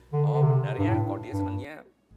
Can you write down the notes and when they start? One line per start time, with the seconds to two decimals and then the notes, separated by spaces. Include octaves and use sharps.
0.13 D3
0.34 D3
0.42 C3
0.79 G2
0.87 A2
1.32 G2